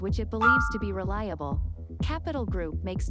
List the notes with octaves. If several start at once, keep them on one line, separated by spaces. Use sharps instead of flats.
A5 D6 E6 F6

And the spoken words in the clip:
which it believes to be reliable, Capital Group makes